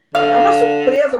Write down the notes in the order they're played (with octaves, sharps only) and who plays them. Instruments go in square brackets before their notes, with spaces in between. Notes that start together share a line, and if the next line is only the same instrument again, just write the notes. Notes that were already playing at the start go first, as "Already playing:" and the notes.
[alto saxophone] D3 [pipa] F5